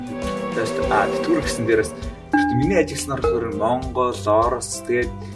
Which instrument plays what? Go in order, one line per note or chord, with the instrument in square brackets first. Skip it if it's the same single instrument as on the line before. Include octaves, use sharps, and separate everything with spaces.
[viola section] E3 A#3 B3 G4 C#5
[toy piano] D4
A#4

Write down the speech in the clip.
Тэст а тэтгэвэр гэсэн дээрээс ерөөхдөө миний ажилласан орохоор Монгол, Орос тэгээд